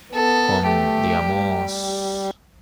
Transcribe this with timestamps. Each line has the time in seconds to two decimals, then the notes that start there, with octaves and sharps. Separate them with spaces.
0.14 B3 A4
0.65 A3 G4
1.18 G3